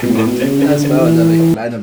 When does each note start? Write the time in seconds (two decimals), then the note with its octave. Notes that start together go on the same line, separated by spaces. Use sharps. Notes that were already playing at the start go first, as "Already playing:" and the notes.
0.03 B2
0.10 A2
0.27 B2
0.43 C#3
0.60 D3
0.73 D3
0.85 D3
0.98 E3